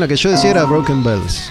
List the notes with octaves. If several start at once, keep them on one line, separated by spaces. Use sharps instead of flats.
C#2 C4 F5 B5
A#5 E6
A#4